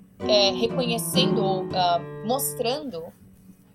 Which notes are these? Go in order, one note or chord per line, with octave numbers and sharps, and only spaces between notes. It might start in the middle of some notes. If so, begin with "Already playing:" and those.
B3 C4 F#4 B4 D5
E3 F3 E4 F4 D5
D3 D#3 F3 F#3 G#3 F4
D3